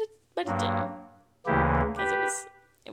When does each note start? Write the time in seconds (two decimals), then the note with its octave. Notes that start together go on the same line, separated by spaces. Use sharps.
0.45 G2 F#3 A#3
1.46 D2 C#3 E3 A#3 E4 G4
1.97 G4 B4